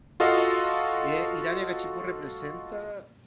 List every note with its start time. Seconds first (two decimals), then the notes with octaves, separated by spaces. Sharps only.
0.20 F4 F#4 A4 D#5 F5